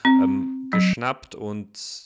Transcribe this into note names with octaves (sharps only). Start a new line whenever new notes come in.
C4
F#3